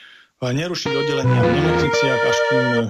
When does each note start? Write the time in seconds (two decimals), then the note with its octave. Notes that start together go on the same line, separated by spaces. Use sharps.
0.86 A#4
1.24 B1 B4
1.43 E2 F4
1.63 A#4
1.94 D5